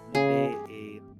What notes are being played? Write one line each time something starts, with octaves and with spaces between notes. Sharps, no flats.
C#3 G#4